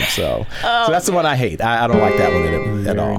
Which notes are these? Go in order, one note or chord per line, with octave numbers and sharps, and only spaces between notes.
G#3 G4 C5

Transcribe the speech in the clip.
So, Oh, so that's the one I hate. I, I don't like that one at, at Very all.